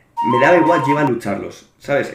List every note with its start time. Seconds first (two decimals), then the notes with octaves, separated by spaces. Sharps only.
0.17 A#5
0.31 C6
0.44 A#5
0.66 A#5
0.72 C6
0.88 A#5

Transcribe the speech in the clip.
me daba igual, yo iba a lucharlos, ¿sabes?